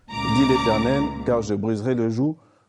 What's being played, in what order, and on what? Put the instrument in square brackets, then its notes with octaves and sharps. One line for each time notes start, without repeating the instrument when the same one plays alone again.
[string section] C#2 A#2 [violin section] A#5 D6